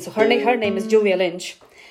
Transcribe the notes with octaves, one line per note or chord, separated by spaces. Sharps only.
C#4 G#4
A3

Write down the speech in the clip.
So her, na- her name is julia lynch